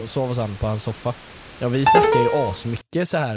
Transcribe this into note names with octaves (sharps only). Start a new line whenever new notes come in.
A5
G#4
A4
A#4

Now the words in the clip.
och sov hos han på hans soffa. Ja vi snackar ju asmycket så här.